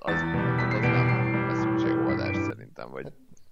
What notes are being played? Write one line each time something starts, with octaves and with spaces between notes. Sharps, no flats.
E2 A6
B2 G3
E2 B6
C7
B2 G3 D7
D7
A2 C7
E3 G3
A2
E3 G3
G2 B6
D7
E3 G3